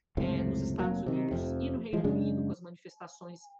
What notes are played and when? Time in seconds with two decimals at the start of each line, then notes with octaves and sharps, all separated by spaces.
0.17 C#2 F#2 A2 C3
0.78 F1 F#3 A#3
1.06 C3 D#3
1.31 F1 F2 C3
1.93 E3 F3 G#3
2.04 F#2 C#3 G#3 D4